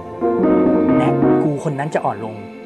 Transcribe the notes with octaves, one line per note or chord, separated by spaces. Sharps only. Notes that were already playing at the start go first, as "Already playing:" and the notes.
A#3 F4
F#3 D#4
F2
D#4
A#3
C#3 D#4
A#3 F4
D#4 F#4